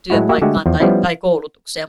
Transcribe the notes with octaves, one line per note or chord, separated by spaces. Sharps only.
A2 F#3 G#3 E4 F#4
A#3 F#4 G4 E5
D3 G#3 A3 F#4 G4
E2 F3
F3 G3 B3 C#4 E4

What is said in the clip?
työpaikkaan tai, tai koulutukseen.